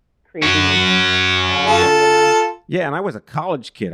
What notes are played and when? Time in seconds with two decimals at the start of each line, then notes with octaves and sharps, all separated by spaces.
0.42 C#4 F#4
1.66 F4 A4